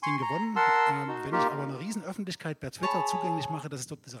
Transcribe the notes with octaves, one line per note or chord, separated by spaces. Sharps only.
G#5 C6 C#6
A#5
A#4 F#5 A5 C6 E6
D#4 F#4
A#3 D#4 F4 G4 A#4
G#4 C#5 A5 B5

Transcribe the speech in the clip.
Ding gewonnen. Ähm, wenn ich aber eine riesen Öffentlichkeit per Twitter zugänglich mache, dass es dort diese